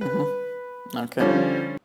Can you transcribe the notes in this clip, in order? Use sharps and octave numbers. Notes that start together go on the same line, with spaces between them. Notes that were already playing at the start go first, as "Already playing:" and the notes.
B4
D3 F3 G3 C#4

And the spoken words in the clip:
Mhm. Okay.